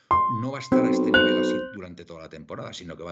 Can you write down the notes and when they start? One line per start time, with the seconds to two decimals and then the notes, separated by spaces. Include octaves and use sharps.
0.11 C6
0.72 B1 C4
1.14 C5 F#6